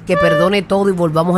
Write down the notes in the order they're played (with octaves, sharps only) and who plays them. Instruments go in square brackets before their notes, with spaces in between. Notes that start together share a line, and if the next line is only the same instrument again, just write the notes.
[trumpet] D5